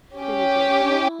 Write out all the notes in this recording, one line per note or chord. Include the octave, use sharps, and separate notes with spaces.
C#4 G4